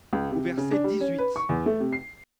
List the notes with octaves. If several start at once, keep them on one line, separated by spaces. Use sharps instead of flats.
C#2
C3
C#3
D4
G3
C#4
B4
C#6
E2
A3
C3
C7